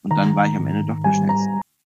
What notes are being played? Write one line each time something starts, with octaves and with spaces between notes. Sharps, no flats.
D#3 A#5
G#2
G3 G#5
A#5